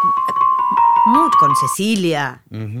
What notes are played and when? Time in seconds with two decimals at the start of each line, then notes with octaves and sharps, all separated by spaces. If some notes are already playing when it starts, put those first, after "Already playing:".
Already playing: C#6
0.17 C6
0.36 C#6
0.41 C6
0.59 B5
0.77 A#5
0.96 B5
1.14 D6
1.32 C#6
1.50 C6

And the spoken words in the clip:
con, mucho, con Cecilia,